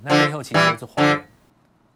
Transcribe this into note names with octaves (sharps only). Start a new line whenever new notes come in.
D3 F3
E3 G3
D3 F3